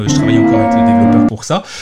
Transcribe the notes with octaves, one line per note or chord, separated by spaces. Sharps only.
D3 C4
E4
A#3
C#5
G#2 D4